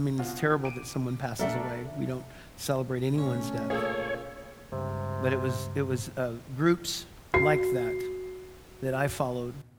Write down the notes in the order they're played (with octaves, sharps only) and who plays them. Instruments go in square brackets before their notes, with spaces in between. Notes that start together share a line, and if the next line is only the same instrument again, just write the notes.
[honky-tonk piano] B2 F4 F#4
D6 D7 D#7
[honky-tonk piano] A3 D4 A#4 [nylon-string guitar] A4 E5 F#5
[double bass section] B2 A3 C#4 [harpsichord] C#5
[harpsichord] A#2 C#3 [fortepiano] G#4 A4 [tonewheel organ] C#5
[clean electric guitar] C#2 G2 [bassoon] C3
[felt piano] F#4 C7